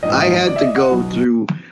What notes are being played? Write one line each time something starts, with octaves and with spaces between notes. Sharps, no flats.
A#1 G#2 E3 D#5
D5
E5
D#5
F#5
B1 B2